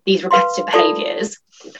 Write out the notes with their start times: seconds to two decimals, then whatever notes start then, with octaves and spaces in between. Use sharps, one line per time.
0.31 B4 F5 C6
0.73 F4 A4 D5 A5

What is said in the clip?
these repetitive behaviours,